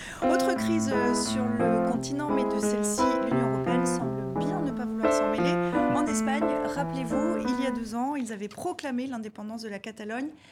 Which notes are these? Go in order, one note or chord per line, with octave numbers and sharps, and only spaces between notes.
C4 F4
A2
G#3 B3 E4
A2
F3 A3 C4 F4
C3
G#3 C4 E4 G#4
G#3
C4 E4 B4
C3
F3 B3
C3
E3 G#3 D4
A3
D4 A4 C5 E5
F3
B3 D4 F4
A3
D4 A4 C5 E5
E3
A3 D4 A4 C5
B3